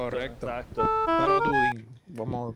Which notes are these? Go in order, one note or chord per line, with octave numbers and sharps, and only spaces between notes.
A4
E4
G4
A#4
G#5